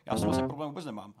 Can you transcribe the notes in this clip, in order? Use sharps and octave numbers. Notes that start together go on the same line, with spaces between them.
A2
F2
G#2
F2
C3